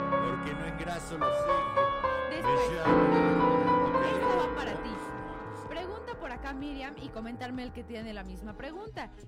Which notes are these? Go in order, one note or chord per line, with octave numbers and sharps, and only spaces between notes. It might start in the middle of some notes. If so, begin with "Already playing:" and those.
Already playing: C#2 C#3 F3 C#5 D5 C#6
C#5 C#6
D5 D6
C#5 C#6
C#5 C#6
C5 C6
B4 B5
D#2 D3 F3 A3 C4 B4 B5
A#4 A#5
B4 B5
B4 B5
C5 C6
B4 B5